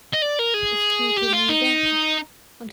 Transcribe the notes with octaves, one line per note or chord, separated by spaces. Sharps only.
D#5
D5
A#4
G#4
G4
F4
D#4